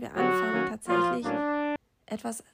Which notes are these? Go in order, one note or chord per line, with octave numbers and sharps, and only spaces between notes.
D3 F#3 G3 C4 F#4
D#3 F#3 A#3 C#4
A#2 F3 F#3 A#3 F4
A2 F#3 A#3 C#4 D4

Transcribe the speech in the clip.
wir anfangen, tatsächlich etwas